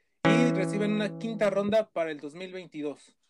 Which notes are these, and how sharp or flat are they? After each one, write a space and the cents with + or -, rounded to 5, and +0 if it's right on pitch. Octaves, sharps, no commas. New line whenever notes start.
E3 +0 C#4 -25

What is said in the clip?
y reciben una quinta ronda para el 2022.